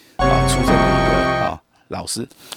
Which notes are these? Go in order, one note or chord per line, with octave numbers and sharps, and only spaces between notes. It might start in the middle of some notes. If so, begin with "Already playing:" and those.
F#1 C3 C#5 F#5 C#6
C2 F3 D#5 G5